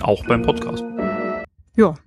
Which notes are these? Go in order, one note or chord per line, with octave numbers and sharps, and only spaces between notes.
F3 A#3 F#6 D#7
G#2 F#3 D4 E5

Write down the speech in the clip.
auch beim Podcasten. Ja,